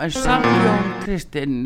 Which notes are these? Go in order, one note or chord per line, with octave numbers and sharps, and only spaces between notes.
C4
D#3
B3
A#2
F#3